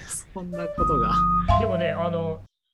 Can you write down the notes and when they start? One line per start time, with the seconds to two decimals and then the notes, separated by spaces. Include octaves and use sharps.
0.53 D5
0.78 G1 F3 D#6
1.48 G2 E5 F5 G#5 C6